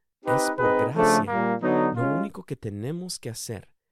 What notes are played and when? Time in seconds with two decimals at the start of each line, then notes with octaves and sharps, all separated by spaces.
0.23 C4 D#4 G4 B4
0.57 C4 D#4 G#4 B4
0.93 C#3 F3 A3 D4
1.26 A#2 G3 A#3
1.61 D3 F#3 B3 D#4
1.96 G#3 C#4 F4